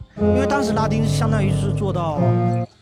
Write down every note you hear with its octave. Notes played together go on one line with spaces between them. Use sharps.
F2 G#3
G#1 D3
A#2 F3